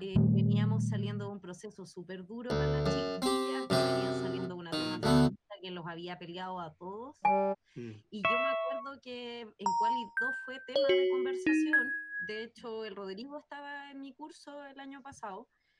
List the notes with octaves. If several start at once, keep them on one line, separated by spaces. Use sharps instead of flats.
A#2 D#3 G3 A3
D2
F#2
C4 G4
F#2 C3 G5
D#3
D2 A3 B3
G3 G#5
E5 C#6
A#5
G6
C#5
F#4
D#4
G#6